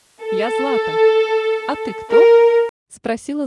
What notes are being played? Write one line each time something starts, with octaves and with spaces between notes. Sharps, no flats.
A4
A#4